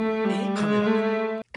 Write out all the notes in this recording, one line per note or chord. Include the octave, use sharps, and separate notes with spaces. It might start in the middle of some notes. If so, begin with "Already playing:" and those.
Already playing: A3
G3
G#3
A3